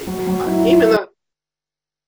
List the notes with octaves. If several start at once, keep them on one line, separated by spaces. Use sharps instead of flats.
F#3
F#3
E4
F#3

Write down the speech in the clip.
ему, а именно